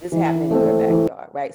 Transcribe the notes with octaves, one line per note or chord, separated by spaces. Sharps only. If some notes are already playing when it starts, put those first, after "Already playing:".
E3
A3 C4
E3